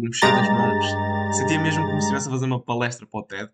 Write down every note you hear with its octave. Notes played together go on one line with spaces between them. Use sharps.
G2 G#3 G4 A#5 A6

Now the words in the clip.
mexer das mãos. Sentia mesmo como se estivesse a fazer uma palestra para o TED.